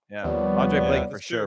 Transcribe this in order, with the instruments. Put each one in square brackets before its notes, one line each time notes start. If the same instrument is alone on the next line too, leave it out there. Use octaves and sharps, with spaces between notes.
[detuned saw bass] D#2 [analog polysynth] F3 G3 [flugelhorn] B3 [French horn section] C#5 D5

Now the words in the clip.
yeah, Andre Blake that's for sure.